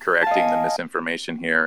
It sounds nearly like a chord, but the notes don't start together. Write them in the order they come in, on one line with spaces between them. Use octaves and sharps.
A5 F5 D#5 G#5